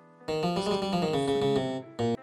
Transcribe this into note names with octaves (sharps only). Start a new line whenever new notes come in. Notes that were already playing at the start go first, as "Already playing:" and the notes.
D#3
F3
G3
G#3
G3
G3
F3
D#3
C#3
C#3
C#3
C3
A#2